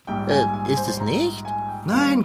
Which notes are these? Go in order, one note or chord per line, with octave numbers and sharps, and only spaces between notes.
A#1 G#2 G3 G5
G#5
G#5
G#5
C5
C5
A#5
G#5
G5
D#2 D#3 G3 C4 F5